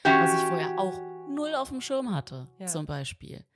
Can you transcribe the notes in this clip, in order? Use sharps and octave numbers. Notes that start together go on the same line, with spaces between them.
E3 C#4 F#4 G4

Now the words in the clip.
was ich vorher auch null auf dem Schirm hatte, Ja. zum Beispiel.